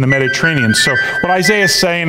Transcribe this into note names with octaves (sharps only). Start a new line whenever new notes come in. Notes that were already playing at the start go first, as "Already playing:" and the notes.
B6
G6
F#6
F#6
G6
A6
B6
G6
G6
B6
A6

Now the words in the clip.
the Mediterranean. So, what Isaiah is saying,